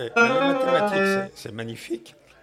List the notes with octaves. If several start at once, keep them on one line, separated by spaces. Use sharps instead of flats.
A#3
C4
C#4
C4
C4
G#3
G3